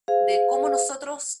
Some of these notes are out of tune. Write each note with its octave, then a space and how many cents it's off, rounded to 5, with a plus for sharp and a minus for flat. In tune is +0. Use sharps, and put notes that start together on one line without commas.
G#4 +0 C5 -30 F5 +0